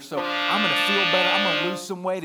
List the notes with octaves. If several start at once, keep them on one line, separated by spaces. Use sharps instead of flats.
F3 D4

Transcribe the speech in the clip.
So I'm going to feel better. I'm going to lose some weight.